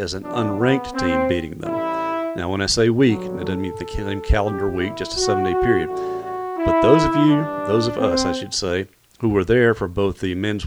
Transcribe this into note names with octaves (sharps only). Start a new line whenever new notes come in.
E2 B2 F#3 D4
B3
C4
A1 A2 G3 E4
G2 D3 F#3
A4
E2 D3 G3 G4
E4
F#4
F#4
A1 A2 G3 F#4
F#4
E4
G2 E3 G3 D4
C4